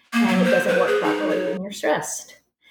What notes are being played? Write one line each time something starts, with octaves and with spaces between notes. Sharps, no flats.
A#3
F#3
C5
B4
G#4
D#4
C#5